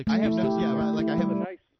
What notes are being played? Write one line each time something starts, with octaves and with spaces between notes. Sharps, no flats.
A3
E4
G4
A3
A3
E4
G3